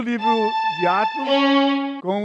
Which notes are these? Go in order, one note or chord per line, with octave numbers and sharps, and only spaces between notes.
A5
C#4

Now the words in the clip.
livro de Atos, com